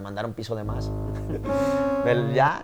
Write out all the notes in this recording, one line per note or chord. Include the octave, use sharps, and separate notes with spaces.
G#1
C4 C#4
C#3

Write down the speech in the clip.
mandaron piso de más. ya,